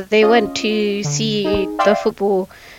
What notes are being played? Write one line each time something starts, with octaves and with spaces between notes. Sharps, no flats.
C#4 F4 D#5
D3
D#4 G#4
D5 E5 F5 G5 C6 E6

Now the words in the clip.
They went to see the football.